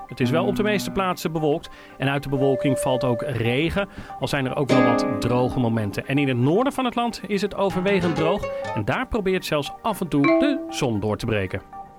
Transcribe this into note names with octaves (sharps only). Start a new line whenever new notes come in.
B2
D5
G#3 C4 D4 G#4
D#3 E3
F3
G#3 A3 B3
G#4 C#5
C#5
A4 D#5
E4 E5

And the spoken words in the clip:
Het is wel op de meeste plaatsen bewolkt en uit de bewolking valt ook regen, al zijn er ook wel wat droge momenten. En in het noorden van het land is het overwegend droog en daar probeert zelfs af en toe de zon door te breken.